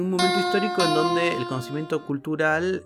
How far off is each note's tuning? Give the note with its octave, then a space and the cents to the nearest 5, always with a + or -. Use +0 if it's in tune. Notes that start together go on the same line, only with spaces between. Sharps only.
F4 +40
F4 +0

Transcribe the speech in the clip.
un momento histórico en donde el conocimiento cultural